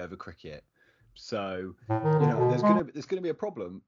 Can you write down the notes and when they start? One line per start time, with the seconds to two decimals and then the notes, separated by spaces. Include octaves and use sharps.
1.90 A2
2.03 D#3
2.19 D3
2.37 B2
2.63 G#3